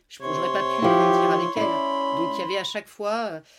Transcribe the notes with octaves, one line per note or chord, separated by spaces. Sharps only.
C3 C#5 C6
F3 E4 G4
C#4 E4 D5 B5 C6